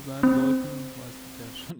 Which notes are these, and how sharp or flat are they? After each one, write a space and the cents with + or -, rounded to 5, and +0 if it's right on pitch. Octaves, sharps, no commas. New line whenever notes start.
C4 -5